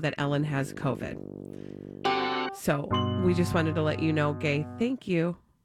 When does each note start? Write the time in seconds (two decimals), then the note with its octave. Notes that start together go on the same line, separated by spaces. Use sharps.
0.17 G1
2.05 D3 C4 F#4 G4 F#5
2.91 G2 B2 C6 F#7